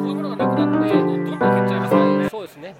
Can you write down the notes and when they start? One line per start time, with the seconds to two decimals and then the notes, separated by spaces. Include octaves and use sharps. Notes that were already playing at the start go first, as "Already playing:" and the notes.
Already playing: D3 G3
0.39 B2 G3 C4
0.57 D4
0.73 D#4
0.90 D3 F3 G4
1.41 B2 G3 B4
1.91 D3 G3 C5